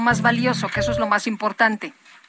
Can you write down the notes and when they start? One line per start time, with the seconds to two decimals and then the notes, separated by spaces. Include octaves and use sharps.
0.11 C#3 F3 A3
0.76 D#1 B2 D5